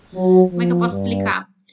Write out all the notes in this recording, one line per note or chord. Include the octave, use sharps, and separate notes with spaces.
F#3
F3
G2